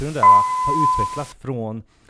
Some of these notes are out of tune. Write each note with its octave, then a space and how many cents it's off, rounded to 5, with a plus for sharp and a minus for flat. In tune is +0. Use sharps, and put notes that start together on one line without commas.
B5 +40